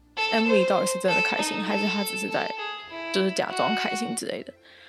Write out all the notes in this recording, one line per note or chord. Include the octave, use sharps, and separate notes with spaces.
A4
C5
A4
D#4
A4
A4
G#4
E4
F#4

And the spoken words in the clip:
Emily 到底是真的开心，还是他只是在。就是假装开心之类的，